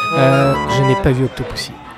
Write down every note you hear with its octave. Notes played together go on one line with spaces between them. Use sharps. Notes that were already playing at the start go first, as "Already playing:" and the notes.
Already playing: D#6
E3
F6
D2 E6
B5
G3 B5
B5